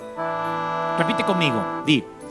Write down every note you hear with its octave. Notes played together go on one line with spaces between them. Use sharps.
E3 D4 E4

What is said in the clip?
Repite conmigo, di,